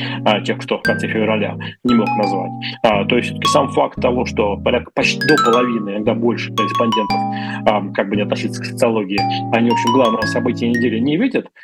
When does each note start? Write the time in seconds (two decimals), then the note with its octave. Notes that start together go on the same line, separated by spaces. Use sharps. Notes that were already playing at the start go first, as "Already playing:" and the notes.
Already playing: B2 A#3 C#4
0.85 G#2 E3 G3 A#3 G6
1.89 B2 A#3 C#4 E6
2.07 G#5
2.23 G5
2.93 G2 D#3 G#3 B3
3.45 C#6
3.97 E2 C#3 G#3
5.01 C#3 G3 A#3
5.21 G#6
5.29 G6
5.38 E6
5.45 D#6
5.53 C#6
6.06 A#2 G3 C#4
6.58 C#6
6.75 C#6
6.92 B5
7.09 A#2 G#3 C#4 G5
8.14 A#2 G3 B3
9.18 A#2 G3 C#4 G5
9.70 A#5
9.87 B5
10.05 C#6
10.22 G#2 E3 A#3 C#4 G#6
10.74 A#6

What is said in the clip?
а, тех, кто в конце февраля не мог назвать. А, то есть все-таки сам факт того, что порядка почти до половины, иногда больше респондентов, как бы не относиться к социологии, они, в общем, главного события недели не видят,